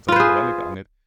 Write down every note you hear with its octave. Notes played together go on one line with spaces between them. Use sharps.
F4 G#4 B4 C5